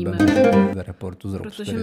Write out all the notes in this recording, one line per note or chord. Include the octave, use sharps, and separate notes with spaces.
D#4
D4
C4
A#3
G3